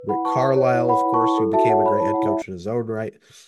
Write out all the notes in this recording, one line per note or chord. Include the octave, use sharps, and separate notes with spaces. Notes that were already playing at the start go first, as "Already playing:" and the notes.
Already playing: B4
E4 F#5 B5
B4 A5 C#6
C#5
C#5
E4
B4 F#5 B5
E4
A5 C#6
E4
A4
F#4 E5 A5
C#5 F#5
C#5 B5
E4 A5
E4 F#5
E5